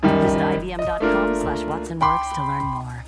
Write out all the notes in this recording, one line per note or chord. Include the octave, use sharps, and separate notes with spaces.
F#2 D#3 G3
D#5
A3 A#3 D4 F4 A#4
G5 B5 C6 D6